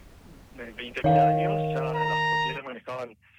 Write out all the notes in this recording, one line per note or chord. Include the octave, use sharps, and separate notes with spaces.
D#3 C#5 F5
A#5